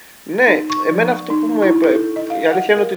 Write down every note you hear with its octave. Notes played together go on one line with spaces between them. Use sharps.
D#4
C#6
F3
D#4
E4
A4
D#5
F5
F#5
A#4